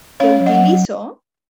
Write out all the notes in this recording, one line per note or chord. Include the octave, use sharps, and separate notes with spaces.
C#4 C#5 F5
F#3
D#5 F#5
F#3